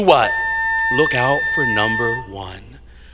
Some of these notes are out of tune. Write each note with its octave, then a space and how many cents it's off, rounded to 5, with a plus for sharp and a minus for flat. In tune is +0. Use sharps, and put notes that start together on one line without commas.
A5 +35